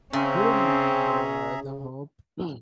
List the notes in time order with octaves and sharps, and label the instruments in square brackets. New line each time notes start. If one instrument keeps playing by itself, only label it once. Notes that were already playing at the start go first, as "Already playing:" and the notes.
[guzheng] C#3 [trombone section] C4 [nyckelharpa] C#4 [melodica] G#4 E5 A#5